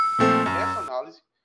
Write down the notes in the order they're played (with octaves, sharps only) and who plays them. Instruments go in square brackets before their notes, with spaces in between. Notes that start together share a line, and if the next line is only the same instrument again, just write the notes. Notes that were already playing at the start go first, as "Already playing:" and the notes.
Already playing: [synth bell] E6
[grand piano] A#2 F3 A3 C4
F#2